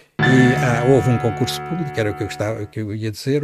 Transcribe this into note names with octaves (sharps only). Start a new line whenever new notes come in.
D2 A6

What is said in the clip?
E ah, houve um concurso público, era o que eu, estava, que eu ia dizer,